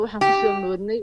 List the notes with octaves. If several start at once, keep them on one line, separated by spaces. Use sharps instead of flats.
G4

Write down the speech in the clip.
waxaan ku soo moodnay